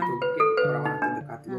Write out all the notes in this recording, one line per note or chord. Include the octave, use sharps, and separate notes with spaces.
F4
B4
A4
B4
D#4
D4